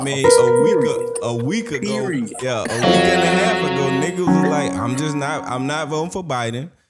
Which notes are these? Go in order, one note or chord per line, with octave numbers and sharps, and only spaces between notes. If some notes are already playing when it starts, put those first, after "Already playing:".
A#4 B4
F2 F#3 F#4
F#3 C#4